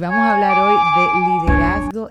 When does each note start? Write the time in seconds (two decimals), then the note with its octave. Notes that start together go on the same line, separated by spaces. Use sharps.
0.10 C#5 G#5
0.49 D6
1.47 D4 C#5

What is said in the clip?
vamos a hablar hoy de liderazgo